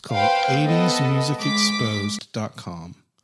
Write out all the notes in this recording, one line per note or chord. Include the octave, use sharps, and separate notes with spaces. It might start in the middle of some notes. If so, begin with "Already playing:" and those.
B4 C5 F5 G5
B3 A4 B4 D#5
G#3 D6 B6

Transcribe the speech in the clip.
called 80smusicexposed.com.